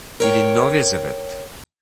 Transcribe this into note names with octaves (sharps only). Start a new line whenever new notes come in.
A#4 C#5 G5